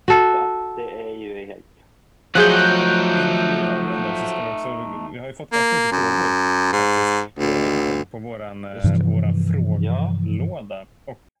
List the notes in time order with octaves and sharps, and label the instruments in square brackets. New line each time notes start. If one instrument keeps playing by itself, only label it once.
[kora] F#4 A4
[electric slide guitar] F3 F#3 [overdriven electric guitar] A3 D#4 [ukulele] F4 G#4 [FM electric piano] F#6 G6
[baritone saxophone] A#3
F#2
G#2
D2
[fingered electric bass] G2 C3 E3 F3